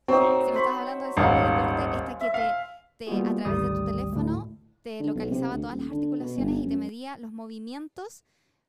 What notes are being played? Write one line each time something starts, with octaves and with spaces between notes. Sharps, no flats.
F#3 C4 D#4
C5 B5 C#6
D#1 G#1 D#3 F5 G#5
E5
F5
G3 A#3 B3 F4 F#4 G#4
G#1 D2 G3 D#6
D2 A2
D3
B1
C3
D2
D#1
D3
B2
G1
F#2